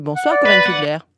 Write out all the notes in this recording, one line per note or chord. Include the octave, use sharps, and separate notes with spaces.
F#5
D5
B4
F#5